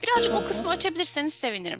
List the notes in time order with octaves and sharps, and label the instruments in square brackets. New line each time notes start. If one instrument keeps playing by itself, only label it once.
[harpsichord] C#2 D#4 E4 A#4